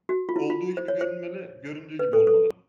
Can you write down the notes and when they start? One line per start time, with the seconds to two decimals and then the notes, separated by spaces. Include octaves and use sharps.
0.09 F#4
0.29 F4
0.36 E4
0.50 F4
0.77 C5
0.88 C#5
1.01 C5
1.99 B4
2.13 A4
2.27 A4